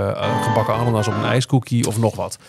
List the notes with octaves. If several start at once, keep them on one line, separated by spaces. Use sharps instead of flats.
G#2 D3 B3 A4 G5 A5
A#2 A3 C4
D#2 G4 B5
F#4 C5
D#3 C4 C#4 E4 F4
D3 G#3 C4 D#4 E4